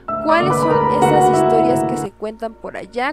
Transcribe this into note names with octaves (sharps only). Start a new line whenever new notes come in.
D2 E5 E6
D5 D6
D3 A#3
B4 B5
B5
D2 A#4 A#5
D3 A#3 F#4 F#5
D2 E4 E5
D3 A#3